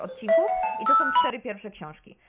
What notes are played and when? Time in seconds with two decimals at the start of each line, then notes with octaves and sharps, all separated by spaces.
0.09 C5
0.29 E5
0.48 F#5
0.63 A5
0.86 E6
1.00 F#6
1.15 B5